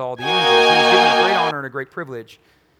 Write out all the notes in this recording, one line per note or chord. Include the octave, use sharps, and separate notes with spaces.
A#3 F#4 A#4 D#5 G5 G#5